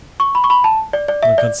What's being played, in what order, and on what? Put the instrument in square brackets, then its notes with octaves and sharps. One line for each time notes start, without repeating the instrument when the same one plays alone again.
[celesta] C#6
B5
C#6
B5
A5
D5
D5
E5
D5